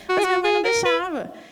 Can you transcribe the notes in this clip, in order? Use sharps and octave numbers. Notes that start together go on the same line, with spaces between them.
F#4
G#4
F#4
G#4
A#4
B4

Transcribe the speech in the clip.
Mas minha mãe não deixava.